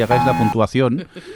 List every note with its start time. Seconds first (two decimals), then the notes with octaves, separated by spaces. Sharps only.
0.11 E2 G#5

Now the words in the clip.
hagáis la puntuación.